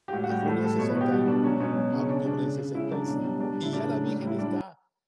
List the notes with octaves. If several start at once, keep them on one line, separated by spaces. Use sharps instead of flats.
G4
A2 F#4
F#4
G3 G4
G4
A2 A4
G3 A4
B2 C#5
B4
B2
G4
G3 F#4
B2 D4
F#3 C#4
B2 C#4
F#3
C#3
C#4
C#3 D4
C#3 D4
C#3
C#3
C#3 E4
F#3 D4
B2 D4
G3 D4
G3 D4
A2
E4
C#3 D4
F#3
A2
G3
E4
G3 D4